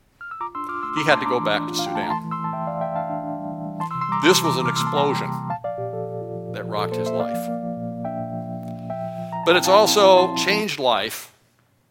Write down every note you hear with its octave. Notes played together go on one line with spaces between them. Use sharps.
F6
E6
F4 A#5 D6
D4 C6 E6
F4 D6 F6
A3 C6 E6
D4 A#5 D6
A3 A5 C6
D4 A#5 D6
E3
D4
F4
F5
F4 G5
A3 A5
A#5
E3 A5 C6
E3
C6 E6
E3
A5
E3 E5 G5
E3 D5 F5
E3 E5 G5
D4 F5 A5
D4
D4
G3
E3
G3
E3 A5 C6
C6 E6
C3
C6 E6
G3 A#5 D6
E3 A5 C6
C3
A#5 D6
E3
C3 D6 F6
C6 E6
A#3
A5 C6
G3 G5 A#5
G3
C3
C3
A#2 F5 A5
F3 D5 F5
A#2 G4
F3 A4
A#2
F4
F3
A#2
F3
A#2 A4
A#3 A4 C5
A#3 C5 E5
A#3 D5 F5
F3
A#3
F3
A#2
A#3
D4 E5 G5
A#2
F3
F3
A#3
A#2
F3 E5 G5
F3
F3
F3 A#5
E4 A5
G5
C4 F5 A5
E4
C4
E4
F3 A5 C6
C4
F3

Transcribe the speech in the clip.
He had to go back to Sudan. This was an explosion that rocked his life. But it's also changed life